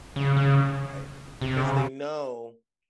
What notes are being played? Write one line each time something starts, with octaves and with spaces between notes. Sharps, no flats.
C#3
C#3
C3
C#3